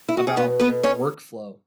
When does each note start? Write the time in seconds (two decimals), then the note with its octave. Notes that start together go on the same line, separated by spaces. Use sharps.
0.09 E4
0.17 F#4
0.27 G#4
0.36 B2 B3 B4
0.60 B3 B4
0.68 B2
0.83 C#4 C#5